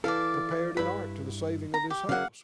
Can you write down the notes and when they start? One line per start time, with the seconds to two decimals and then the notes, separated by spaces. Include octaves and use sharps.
0.04 E3 E4 A4 D5 F5
0.77 G2 E4 B4 B5
1.74 A#5
1.90 G4
2.09 C#3 F#3 A#3 F5 F#5